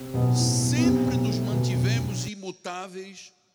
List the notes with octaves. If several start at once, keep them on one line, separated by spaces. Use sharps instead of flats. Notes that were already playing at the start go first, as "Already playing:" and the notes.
Already playing: C3 C4
B1 B2 B3
A2
B1
B3
B1 C3 C4
B1
A3
B2
B1
B1